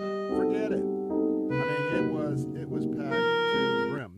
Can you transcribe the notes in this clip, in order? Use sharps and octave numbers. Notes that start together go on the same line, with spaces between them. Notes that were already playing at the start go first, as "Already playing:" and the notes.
Already playing: G3 D#5
C4 D#4 F#4 A4
G3
C4 D#4 F#4 A4
C#3 B4
F#3 A#3 D#4 G4
C#3
F#3 A#3 D#4 G4
F3 A#4
G#3 C4 F4